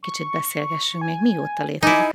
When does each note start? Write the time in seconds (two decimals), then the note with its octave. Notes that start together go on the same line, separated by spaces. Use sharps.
0.03 C#6
1.01 G#5
1.83 D#4 E4 G#5 D6